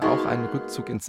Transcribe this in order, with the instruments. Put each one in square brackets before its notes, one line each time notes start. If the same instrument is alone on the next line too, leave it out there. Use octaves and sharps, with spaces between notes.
[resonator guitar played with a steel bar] G#3 A#3 B3 [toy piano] D#4 F#4 C#6